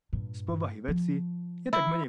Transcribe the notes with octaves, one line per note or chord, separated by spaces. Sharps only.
G2 A#2
F3
E4